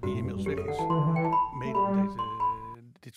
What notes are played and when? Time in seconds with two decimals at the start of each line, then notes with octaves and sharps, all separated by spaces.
0.03 G2 F#4
0.14 A2
0.25 G2
0.36 G2
0.46 F#2 G4
0.57 F#2 A4
0.68 D3 F#5
0.79 E3 A5
0.90 E3 C6
0.98 D3
1.07 E3
1.16 G5
1.25 A5
1.33 B5
1.65 A3
1.75 G3 B5
2.19 C6
2.40 B5